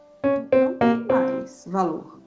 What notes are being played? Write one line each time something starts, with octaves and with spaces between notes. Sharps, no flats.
C#4
C4
A#3
C4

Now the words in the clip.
não tem mais valor.